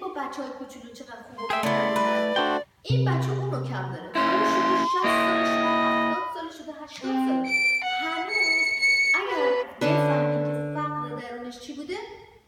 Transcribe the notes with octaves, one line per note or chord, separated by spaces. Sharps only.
C6
G#4 E5 G5
C#3 A3 B3 E4 D5
B4
A3 D4 F#4 C5 G5
C3
A#3 C#4 E4 C6
A#3 E4 D#5
B5
C4
D7
F#5
C#7
C#7
B4
D3 C#4 D4 B4